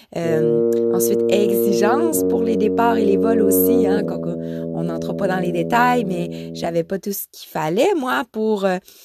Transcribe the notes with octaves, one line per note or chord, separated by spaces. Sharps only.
A#2
F#2
E2